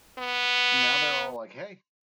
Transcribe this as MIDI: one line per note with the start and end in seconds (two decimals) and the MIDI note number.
0.19 1.28 59